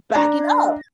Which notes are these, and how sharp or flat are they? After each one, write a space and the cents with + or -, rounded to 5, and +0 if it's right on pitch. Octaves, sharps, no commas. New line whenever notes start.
D4 +10 A#5 +0